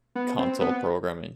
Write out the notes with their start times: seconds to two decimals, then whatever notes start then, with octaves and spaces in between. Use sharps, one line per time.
0.15 B3
0.39 C4
0.61 B3